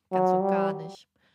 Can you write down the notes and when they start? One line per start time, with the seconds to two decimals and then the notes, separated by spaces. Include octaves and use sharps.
0.12 F#3
0.42 G3